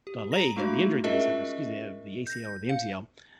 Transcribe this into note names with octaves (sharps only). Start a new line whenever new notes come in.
G4
A#5 A#6
G#3 A3 D4 D#4 F#4
C#4 F4 G#4 A#4 D#5 E5
G6 A#6
F5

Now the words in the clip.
the leg, uh, the injury that he suffered, excuse me, uh, the ACL or the MCL,